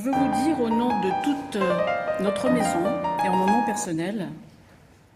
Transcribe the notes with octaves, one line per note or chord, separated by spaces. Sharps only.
F2 D3 F3 G5
G5
A#5
G#5
G5
C5
D5
D#5
F5
D#5
D5
F2 D3 F3 D#5
G5
F5
D5
A#5
G#5
A#5
G#5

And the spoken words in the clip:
veux vous dire au nom de toute notre maison et en mon nom personnel